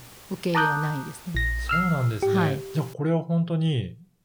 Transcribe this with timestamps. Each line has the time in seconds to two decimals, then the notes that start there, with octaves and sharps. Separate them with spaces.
0.55 A5 A#5 D6 D#6 F#6 G6
1.35 A#1 A#6
1.69 E6 F6 C7
2.22 G4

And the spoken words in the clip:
う受け入れがないですね。そうなんですね。はいじゃあこれは本当に